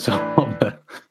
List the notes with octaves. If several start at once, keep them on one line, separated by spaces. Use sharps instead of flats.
A2 E3 D4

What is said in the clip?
så har det,